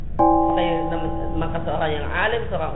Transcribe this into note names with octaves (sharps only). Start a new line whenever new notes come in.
E4 C5 D5 G5 G#5 C6